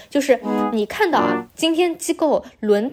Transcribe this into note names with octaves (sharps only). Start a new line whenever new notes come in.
G#3 B3 D#4 G#4
A#2 F#3 D4